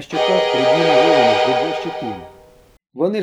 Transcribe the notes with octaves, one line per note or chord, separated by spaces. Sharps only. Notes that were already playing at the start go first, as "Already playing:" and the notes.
G4 G#4 A#4 B4 D#5 F#5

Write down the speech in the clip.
щоках три дні неголених брудна щетина. Вони